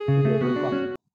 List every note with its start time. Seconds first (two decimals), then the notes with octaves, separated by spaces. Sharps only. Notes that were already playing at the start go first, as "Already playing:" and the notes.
Already playing: G#4
0.08 C#3
0.25 A3
0.41 B3 F#4
0.56 D4
0.72 C#4